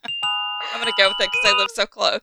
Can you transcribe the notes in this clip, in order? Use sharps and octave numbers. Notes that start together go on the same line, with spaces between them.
F7
G#5 B5 D#6 F#6 F7
B5 F6 F#7
F#7
D#7
B5 D#6 F#6 F7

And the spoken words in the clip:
Gonna go with it because I live so close.